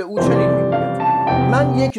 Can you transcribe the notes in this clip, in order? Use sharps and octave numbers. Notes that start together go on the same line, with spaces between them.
F1 F2 C3 E3 G3 C5
D5
F5
A5
F1 E2 C3 G5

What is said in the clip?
او چنین می‌گوید. من یک